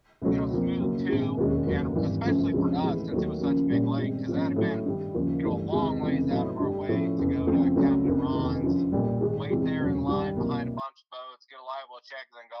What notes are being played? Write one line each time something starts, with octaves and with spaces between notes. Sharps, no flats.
C#2 B2 F#3 A3
F2 D3 F3 A#3
F#2 C#3 F#3 A#3
A#1 G#2 D#3 G#3 C4
E1 D#2 D#3 G#3 C#4
F1 D#2 C#3 F#3
G#1 G2 E3
G1 F#2 C#3 F3 A3
D2 C3 F3 G#3 C#4
A2 E3 G#3 B3
D#2 D#3 F#3 A3
F#1 F#2 C#3 F3 A#3
A#1 A#2 G3 A#3 C#4
G2 D#3 G#3 C4
G#1 G#2 F3 A#3 C#4
A2 F#3 A3
G2 D#3 G3
D#2 C#3 F3
G1 G2 E3 A3
E2 C3 D#3 G#3
F1 F2 C#3 E3
A2 F#3 B3 D#4
G2 D3 G3
A2 F3 A3 C#4
F1 E2 C#3
F#2 C#3 F3 A3 C4
C#2 C#3 F#3 A3 D4
F#1 F2 D3
F1 E2 C3 D#3
F#2 D3 F3
B1 A#2 G3
G#2 D#3 G#3
E2 C3 E3 G#3
E1 D2 C#3 F#3
G2 D#3 G3
C2 B2 F#3 A#3